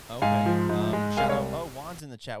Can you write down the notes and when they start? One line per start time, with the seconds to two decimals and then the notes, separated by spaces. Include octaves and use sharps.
0.22 G#2 F5 G#5
0.46 F3
0.69 G#2
0.93 G#3
1.17 C2 F5 G#5
1.29 C#5 F5